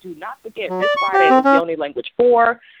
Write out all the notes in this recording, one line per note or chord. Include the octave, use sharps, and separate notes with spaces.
F#3
D5
C#6
G4
C4
C#4